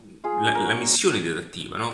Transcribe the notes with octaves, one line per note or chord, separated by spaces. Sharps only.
F4 G#4
D4
A#4
F#3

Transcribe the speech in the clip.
la, la missione didattiva, no?